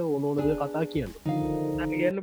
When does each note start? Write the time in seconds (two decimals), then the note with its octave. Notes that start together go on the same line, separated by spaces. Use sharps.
0.38 B3 D4 G#4
1.26 D3 D#3 F3 D#4 F5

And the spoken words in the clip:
ඕන ඕනද කතා කියන්න කියන්න